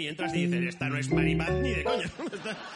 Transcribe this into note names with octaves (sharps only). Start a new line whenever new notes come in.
E4 G5
F3
C3
C2 E3 D#4 F4 G4 C7
D2 F#4 C#5 A6
A4 B4 D#5 F5 A5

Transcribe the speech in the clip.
y entras y dices, esta no es Maripaz ni de coño.